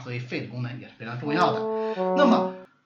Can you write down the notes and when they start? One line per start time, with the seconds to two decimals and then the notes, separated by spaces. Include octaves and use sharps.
1.26 A3
1.97 F#3